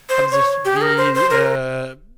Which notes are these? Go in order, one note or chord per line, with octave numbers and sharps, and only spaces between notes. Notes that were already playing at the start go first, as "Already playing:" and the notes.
C5
C#5
G4
G#4
A#4
C5
C5
A#4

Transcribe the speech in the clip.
haben sich wie äh,